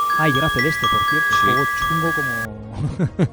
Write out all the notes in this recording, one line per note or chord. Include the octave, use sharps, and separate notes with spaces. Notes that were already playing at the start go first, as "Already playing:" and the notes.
Already playing: D6
G#6
D6
B6
D6
G#6
D6
B6
D6
G#6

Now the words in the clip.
Ah, y llega Celeste, por cierto. Sí. Juego chungo como...